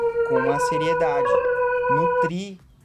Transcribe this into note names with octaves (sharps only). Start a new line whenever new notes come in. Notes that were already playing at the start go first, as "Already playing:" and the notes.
Already playing: A#4
C5
B4
C#5
C5
B4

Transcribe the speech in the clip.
com uma seriedade. Nutrir